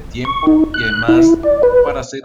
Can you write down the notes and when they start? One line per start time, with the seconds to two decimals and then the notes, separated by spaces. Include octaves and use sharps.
0.25 C#6
0.47 D#4
0.74 F#6
1.08 E4
1.43 D5
1.63 B4